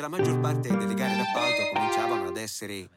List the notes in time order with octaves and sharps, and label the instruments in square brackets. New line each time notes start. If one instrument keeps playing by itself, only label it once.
[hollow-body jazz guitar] B2 D3 G4
G3 A#3
[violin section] G5 A5
[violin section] D#4 D#6 C7 [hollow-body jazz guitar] D5
[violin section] F4 G4 [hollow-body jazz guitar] G5 A#5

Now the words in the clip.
la maggior parte delle gare d'appalto cominciavano ad essere